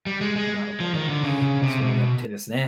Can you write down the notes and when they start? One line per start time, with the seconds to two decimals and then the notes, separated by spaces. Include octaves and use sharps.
0.06 G3
0.21 G#3
0.36 G#3
0.80 F3
0.94 D#3
1.09 D3
1.23 C#3
1.42 C#3
1.63 C3
1.82 B2